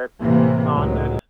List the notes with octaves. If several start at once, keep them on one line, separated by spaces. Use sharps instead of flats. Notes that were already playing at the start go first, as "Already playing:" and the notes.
A2 C3 E3 A#3
C#2 A2 F#3 G#3